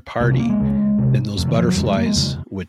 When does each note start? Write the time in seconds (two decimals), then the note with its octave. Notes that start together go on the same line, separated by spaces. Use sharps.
0.20 C2 C3 A#3
0.31 C#4
0.40 A#3
0.50 G#3
0.60 C#2 C#3
0.99 C2 C3
1.38 F2 C3
1.48 D#3
1.57 F3
1.67 F#3
1.77 F2 G#3
1.81 C#3
1.87 G#3
1.97 A#3
2.06 G#3
2.16 F2 C#3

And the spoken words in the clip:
party, then those butterflies would